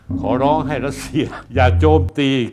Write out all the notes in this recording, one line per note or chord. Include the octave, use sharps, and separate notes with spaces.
G1 C4 C#4
F2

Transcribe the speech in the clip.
ขอร้องให้รัสเซียอย่าโจมตี